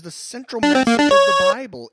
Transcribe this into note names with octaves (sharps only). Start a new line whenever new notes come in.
D4
C4
A#3
D4
C#5